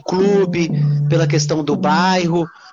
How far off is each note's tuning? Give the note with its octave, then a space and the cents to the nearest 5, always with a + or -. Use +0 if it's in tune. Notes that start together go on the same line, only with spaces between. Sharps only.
F3 +20
D3 -15
F#3 +10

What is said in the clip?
clube, pela questão do bairro,